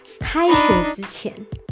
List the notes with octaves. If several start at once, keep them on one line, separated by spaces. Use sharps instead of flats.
D4 D#4 B5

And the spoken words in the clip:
开学之前